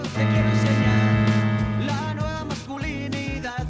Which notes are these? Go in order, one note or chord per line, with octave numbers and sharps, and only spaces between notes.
A2 G#3